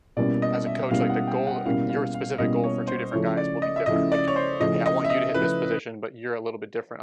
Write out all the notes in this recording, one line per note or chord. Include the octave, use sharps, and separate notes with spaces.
B2 G3 A#3 C#4 E4 D5
D#5
E5
B2 G3 A#3 C#4 E4 F5
F#5
G5
F#5
B2 G3 A#3 C#4 E4 F5
F5
F5
B2 G3 A#3 C#4 E4 D#5
C#5
C5
C#3 F3 A3 C#4 E4 C#5
D5
D#5
E5
C#3 F3 A3 C#4 E4 D#5
D5
C#5
C5
C#3 F3 A3 C#4 E4 D#5
D#5
E5
D#5
C#3 F3 A3 C#4 E4 B4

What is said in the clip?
as a coach, like the goal, your specific goal for two different guys will be different. Like, hey, I want you to hit this position, but you're a little bit different.